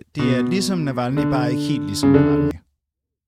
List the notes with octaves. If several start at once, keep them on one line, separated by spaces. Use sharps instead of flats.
B2
D3
C#3
D3